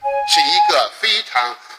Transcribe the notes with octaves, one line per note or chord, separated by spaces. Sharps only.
C#5 G#5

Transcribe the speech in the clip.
是一个非常。